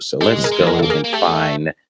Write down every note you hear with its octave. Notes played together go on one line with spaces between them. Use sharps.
G#3 G4 A4
G#4 A#4
G#3
G#4 A#4
A#3 A4
G#4 A#4
A#3
A3 G4 A4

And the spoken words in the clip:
So let's go and find